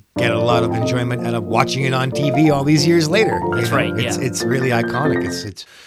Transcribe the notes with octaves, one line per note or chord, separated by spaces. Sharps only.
G2 F3 D5
D5
D5
F2 C3 F3 D#5
G5
F2 C3 F3 D#5
A#2 F3
A#2 F3
A2 F3
A2 F3 D5
D#5
F5
G2 F3 G5
G2 F3
G2 D3 F3
G5
A5
G2 D3 F3 A#5
F6
G6
G2 F3
G2 F3
A#2 F3 A6
A#6
A6
A#2 F3 G6
G6
G6
F2 C3 F3 A6
A#6
A#6